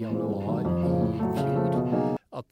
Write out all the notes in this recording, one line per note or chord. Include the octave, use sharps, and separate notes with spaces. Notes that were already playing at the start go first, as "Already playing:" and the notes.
Already playing: A2
E3 G#3 C4 F4
G2
D#3 F#3 A3
F2
C#3 F3 A#3
A2
F#3 A3
C#3
F3 A3
B2
F#3 A#3 D#4 G#4